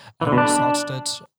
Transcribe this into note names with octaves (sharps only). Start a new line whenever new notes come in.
E3
D3
B2
D4